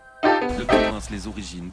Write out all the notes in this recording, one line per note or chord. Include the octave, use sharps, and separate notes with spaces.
D#4 F4 G4 A4
B3
A3 C4 D#4 G4 D#5 E5